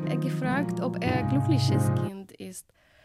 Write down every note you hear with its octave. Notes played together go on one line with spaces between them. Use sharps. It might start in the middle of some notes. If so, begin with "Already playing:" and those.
Already playing: D#3 F3 F#3 C4 D#4
A#2 F3 F#3 G#3 A#3
F#2 A#2 C#3 G#3 D#4
G#2 C3
G#2 C3
A#2 F3 G#3 D#4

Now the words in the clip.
gefragt, ob er ein glückliches Kind ist.